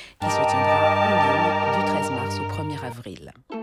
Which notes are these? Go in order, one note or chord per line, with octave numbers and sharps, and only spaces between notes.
G2 A#4 D#5 G5 A5 D6